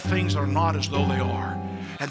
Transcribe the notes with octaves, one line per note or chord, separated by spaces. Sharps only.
G2 E3
F#2 E3 G3 C4 G#4 G5